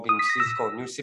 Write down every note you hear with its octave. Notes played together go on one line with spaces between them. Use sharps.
D#6
B6
A#6
E6